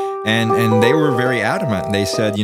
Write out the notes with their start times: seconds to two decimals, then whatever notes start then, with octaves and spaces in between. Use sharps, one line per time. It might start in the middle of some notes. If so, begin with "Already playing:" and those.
Already playing: G4
0.49 G4
0.71 B4
0.82 A#4
1.15 D#5
1.26 E5
2.13 D#5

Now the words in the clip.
and and they were very adamant. They said you